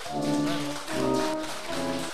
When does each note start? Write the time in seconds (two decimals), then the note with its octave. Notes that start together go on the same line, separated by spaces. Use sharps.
0.09 D2 C3 D#3 D4
0.89 C2 A#2 D#4
1.69 F2 C#3 E3 E4